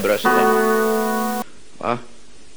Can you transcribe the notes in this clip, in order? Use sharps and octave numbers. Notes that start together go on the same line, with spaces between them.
A3 B3 F#4